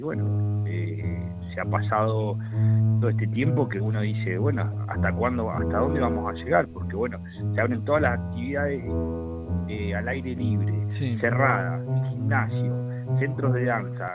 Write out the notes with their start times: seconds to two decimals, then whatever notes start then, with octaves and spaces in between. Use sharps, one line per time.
0.10 G#2
1.00 F2
1.61 G#2
1.92 A2
2.51 A2
3.42 B2
3.72 A2
4.33 G#2
4.93 F2
5.53 E2
6.74 F2
7.34 G#2
7.94 F2
8.55 F2
8.84 E2
9.45 F2
9.75 F2
10.36 G#2
11.26 B2
11.86 C3
12.16 A2
12.46 B2
13.06 C3
13.37 B2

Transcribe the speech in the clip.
bueno, eh, se ha pasado todo este tiempo que uno dice, bueno, ¿hasta cuándo, hasta dónde vamos a llegar? Porque bueno, se abren todas las actividades eh, al aire libre, cerradas, el gimnasio, centros de danza,